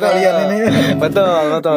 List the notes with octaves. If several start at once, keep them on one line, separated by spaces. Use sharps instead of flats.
E5 F#5
C#2 A2 D#3 C4